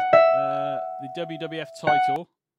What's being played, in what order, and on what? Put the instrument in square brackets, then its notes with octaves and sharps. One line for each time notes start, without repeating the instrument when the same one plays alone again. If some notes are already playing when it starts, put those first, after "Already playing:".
Already playing: [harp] F#5
E5
F#5